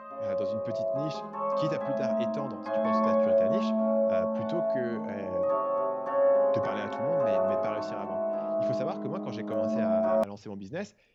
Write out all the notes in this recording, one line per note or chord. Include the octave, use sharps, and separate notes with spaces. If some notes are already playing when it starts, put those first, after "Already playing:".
Already playing: C5 D#5
C#3
F#2
E3
G#3 G#4 C5
G#4 C5
G#3
A4 C#5
C4 C5 D#5
A2 E5 G#5
D#4
C4
A2 G#5 C6
A5 C#6
F#3
G#5 C6
A2
A3
C#4
A3
E3 F#5 A5
A3
D#3
F#3
D#5
C3 A4 C#5
C3
C#3 A4 C#5
G#3
G#3 F#4 A4
C#3
E3 G#4 C5
F#4 A4
G#2 G#4 C5
F#4 A4
G#2 F#4 A4
E3
D#3 E4 G#4
G#3
D#3
D#3
A2
E3
A2 D#4 F#4